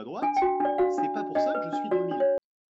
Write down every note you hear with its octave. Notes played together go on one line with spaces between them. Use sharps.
D4 G#5
G5
F#4
D4 D5
F#4 F5
D4
D4
D4 D#5
B4
D4
F#4 D5
D4
C#5